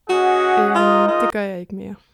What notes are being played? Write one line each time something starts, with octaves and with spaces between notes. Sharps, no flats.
C#4 F#4 G#4 D#5 F#5
G#3 D#4 F4 A#4 D#5
F4